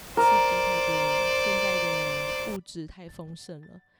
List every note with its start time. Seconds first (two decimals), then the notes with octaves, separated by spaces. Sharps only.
0.17 A#4 C5 D5